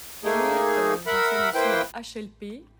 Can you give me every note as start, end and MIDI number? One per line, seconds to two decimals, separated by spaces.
0.24 0.94 57
0.24 0.94 58
0.24 0.94 63
0.24 0.94 68
1.07 1.50 70
1.07 1.50 76
1.07 1.50 78
1.07 1.50 83
1.54 1.82 58
1.54 1.82 64
1.54 1.82 71
1.54 1.82 72
1.54 1.82 79